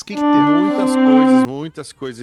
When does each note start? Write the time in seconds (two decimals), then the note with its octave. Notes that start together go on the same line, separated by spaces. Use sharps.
0.15 D4
0.72 C4